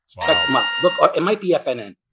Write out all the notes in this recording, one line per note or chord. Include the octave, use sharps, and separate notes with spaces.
A#5 F6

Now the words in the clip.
Wow. Check him out. Look, it might be FNN.